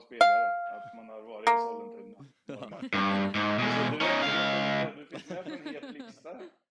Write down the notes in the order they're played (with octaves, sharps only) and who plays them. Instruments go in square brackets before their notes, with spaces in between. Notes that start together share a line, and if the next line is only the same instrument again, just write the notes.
[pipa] F5
A#3
[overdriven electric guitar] G2
G#2
B2 G#3
C#4 D#4
C#2 F5